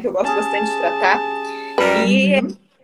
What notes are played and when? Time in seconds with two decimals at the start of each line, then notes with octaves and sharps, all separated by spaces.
0.24 C#4 G4 G#4 A5
1.78 F#2 G3 A#4 B4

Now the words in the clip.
Que eu gosto bastante de tratar. E uhum.